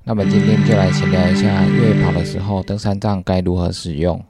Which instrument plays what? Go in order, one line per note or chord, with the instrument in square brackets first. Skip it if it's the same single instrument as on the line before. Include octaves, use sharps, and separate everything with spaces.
[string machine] D3 G3 B6